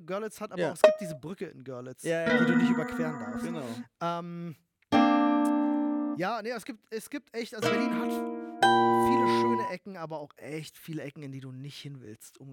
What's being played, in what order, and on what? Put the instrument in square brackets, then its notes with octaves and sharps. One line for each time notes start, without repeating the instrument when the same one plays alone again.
[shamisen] D#5
[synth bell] A#3 B3
[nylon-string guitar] A#3 C4 D4
[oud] A#3 D#4 E4
[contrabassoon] A#2 [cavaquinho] G5 [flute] B5